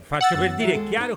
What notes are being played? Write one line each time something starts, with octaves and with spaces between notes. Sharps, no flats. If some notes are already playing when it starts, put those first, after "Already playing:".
F#5 E6 A6
F#2 B3
E3 F#3
D#2 G#3 A4
A#3 D#4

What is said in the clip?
faccio per dire è chiaro